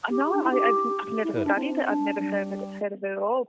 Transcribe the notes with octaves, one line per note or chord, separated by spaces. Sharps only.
G4
G4
D4
E4
G4
E4
E4
D4
C4
D4
G3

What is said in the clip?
Uh, no, I, have I've never heard studied it. it. I've never heard of it, heard of it at all.